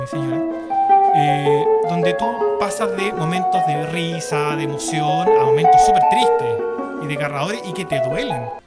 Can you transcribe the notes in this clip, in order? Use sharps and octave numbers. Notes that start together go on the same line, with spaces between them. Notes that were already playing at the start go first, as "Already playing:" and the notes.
Already playing: C#5
E4
E5
C5
G5
G4
F#5
C#5
A4
A4
F5
C#5
A#5
G#4
D5
A#4
F#4
F#4
F#5
D#5
B4
B4
C5
A4
E4
E4
F#5
C#5
A4
A4
F#5
D#5
A5
A#4
A#4
F#4
C#4
C#4
D5
B4
F#4
F#4
E5
B4
G#5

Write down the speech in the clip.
mi señora, eh, donde tú pasas de momentos de risa, de emoción, a momentos súper tristes y desgarradores y que te duelen.